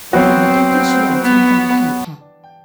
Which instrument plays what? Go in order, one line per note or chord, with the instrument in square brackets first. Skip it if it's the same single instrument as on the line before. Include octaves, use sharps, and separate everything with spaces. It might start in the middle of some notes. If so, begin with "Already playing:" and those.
[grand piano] F#3 B3 F#4 [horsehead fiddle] C4
[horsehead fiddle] B3